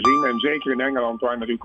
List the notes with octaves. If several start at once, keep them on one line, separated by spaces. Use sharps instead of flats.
D6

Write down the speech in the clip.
zien. En zeker in Engeland, waar natuurlijk